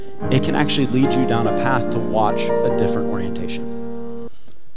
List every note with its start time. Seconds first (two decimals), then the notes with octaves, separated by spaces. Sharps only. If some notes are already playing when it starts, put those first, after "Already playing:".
Already playing: G4
0.20 G2 D#3 G#3
1.03 G#2 F3 G#3 F4 G#4
1.45 D4 F4
1.87 A#2 F3 G#3
2.28 A#4 D5
2.49 A#4 D5
2.69 A#2 G3 A#3 G4 A#4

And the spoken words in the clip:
it can actually lead you down a path to watch a different orientation.